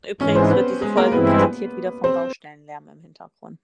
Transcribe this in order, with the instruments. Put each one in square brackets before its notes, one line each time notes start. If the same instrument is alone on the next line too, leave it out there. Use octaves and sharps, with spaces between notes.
[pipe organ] G#2 E3 G#3 [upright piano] C#4 C#5
[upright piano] C4 C5
B3 B4
G#3 G#4
A#3 A#4
[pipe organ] G2 E3 G#3 C4 E4 [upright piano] B3 B4
[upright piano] C4 C5